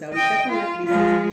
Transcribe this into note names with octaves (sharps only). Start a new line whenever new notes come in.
D#5 G5
F4
F3 G#3 F4